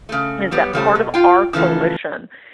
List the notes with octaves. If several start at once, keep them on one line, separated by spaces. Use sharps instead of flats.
C#3 A3
F#3 G3 B3
C#3 G3 A3 C5
B2
F4 G5
C#3 E3 F3 A3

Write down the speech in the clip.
is that part of our coalition